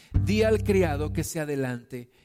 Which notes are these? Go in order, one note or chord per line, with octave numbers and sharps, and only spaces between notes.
C2 G2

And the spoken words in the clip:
di al criado que se adelante.